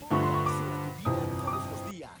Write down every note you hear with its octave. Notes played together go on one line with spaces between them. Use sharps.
G2 D3 F3 A3 C#6
C6
C#6
D6
G1 F2 C3 E3 D#6
D6
D#6